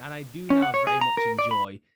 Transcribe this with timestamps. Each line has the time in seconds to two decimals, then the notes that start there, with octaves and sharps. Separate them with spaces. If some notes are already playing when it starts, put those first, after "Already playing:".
0.50 C#4
0.62 F#5
0.74 C#5
0.87 G#4
1.01 A#5
1.17 A#4
1.39 D5
1.51 B5